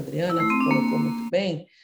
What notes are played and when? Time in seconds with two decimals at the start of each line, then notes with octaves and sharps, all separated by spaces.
0.30 E4
0.40 A3
0.50 C4
0.60 D4
0.71 A#3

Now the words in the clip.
Adriana que colocou muito bem,